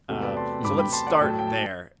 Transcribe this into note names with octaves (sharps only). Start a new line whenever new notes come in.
E2 C3 F#3 A3
B4 D5
A5 C6
B5 D6
G5 B5
A5 C6
D5 F#5
A2 F#3 A3 G5
A5
G5
A5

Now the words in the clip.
Uh, so let's start there.